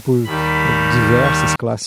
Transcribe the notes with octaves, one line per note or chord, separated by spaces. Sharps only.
D#2 D#3 G3 B5
C#6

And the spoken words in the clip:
por é, diversas classes